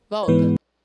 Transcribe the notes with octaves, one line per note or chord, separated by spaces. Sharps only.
C#5
G#2 E3 G#3 B3 B4